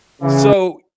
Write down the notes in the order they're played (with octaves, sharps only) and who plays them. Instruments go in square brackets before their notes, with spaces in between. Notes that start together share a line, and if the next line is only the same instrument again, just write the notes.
[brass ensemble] C#3 E3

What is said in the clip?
so